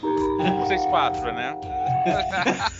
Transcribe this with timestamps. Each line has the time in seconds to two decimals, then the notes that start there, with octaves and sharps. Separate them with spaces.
0.03 D#4 G4 A#4 A#5
0.21 B5
0.39 G5
0.52 F#5
0.64 F5
0.77 F#5
1.68 F#5
1.80 G5
1.86 F#5
1.97 F5
2.04 E5